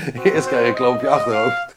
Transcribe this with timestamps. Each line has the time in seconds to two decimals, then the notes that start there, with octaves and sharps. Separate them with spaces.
0.18 C4 F#4
0.46 C5
0.75 D#5
1.03 D#5
1.32 F5